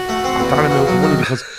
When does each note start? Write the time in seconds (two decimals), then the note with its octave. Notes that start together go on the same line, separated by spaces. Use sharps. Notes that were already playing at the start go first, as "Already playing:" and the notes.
Already playing: F#4
0.09 A3
0.24 C4
0.40 E2
0.55 E2
0.71 C#3
0.87 F#3
1.03 D#3